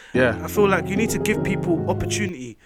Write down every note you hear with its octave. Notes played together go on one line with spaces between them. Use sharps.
F2 D#4
C3 D#3 F#3 F#4
F2 G#4
A#4
G#4
C3 D#3 F#3 A#4
G#4
G#2 F#4
F4